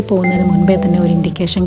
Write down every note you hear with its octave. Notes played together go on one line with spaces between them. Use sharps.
G3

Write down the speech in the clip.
പോകുന്നതിന് മുൻപേ തന്നെ ഒരു ഇൻഡിക്കേഷൻ